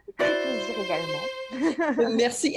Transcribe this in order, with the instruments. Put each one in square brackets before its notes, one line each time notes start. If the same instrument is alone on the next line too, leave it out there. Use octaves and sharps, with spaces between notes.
[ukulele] E4 F#4 D5 [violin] C5